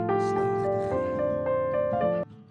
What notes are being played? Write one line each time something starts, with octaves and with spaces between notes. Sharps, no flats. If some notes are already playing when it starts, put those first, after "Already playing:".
Already playing: A2 F3 A3 F4 F5
G4 G5
G4 G5
D5
F2 F3 D4 F4 C5
D5
C5
D5
F5
F3 A3 D5